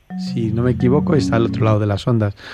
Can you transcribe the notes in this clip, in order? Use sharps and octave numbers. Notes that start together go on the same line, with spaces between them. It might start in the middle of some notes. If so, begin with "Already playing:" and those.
F#3
C3
F2
A3
F#3
A#2
C#4
A3
A2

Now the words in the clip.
Si no me equivoco, está al otro lado de las ondas.